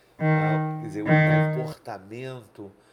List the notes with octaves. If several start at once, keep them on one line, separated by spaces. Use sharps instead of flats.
D#3
D#3